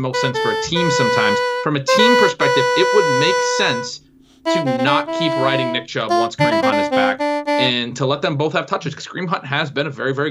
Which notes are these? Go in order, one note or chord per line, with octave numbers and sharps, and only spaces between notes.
B4
A4
B4
C5
B4
B4
E4
C4
C4
D4
E4
F4
D4
E4
C4
D4
C4
D4
D4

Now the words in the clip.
most sense for a team sometimes. From a team perspective, it would make sense to not keep riding Nick Chubb once Kareem Hunt is back and to let them both have touches because Kareem Hunt has been a very, very